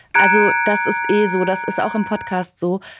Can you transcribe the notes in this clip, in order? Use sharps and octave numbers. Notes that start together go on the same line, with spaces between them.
A#5 F#6 G#6 C#7 D7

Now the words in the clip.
also das ist eh so, das ist auch im Podcast so.